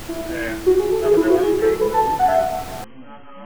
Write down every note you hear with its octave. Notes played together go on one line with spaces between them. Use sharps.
E4
F#4
G#4
A4
G#4
E4
F#4
G#4
A4
B4
A5
F#5
E5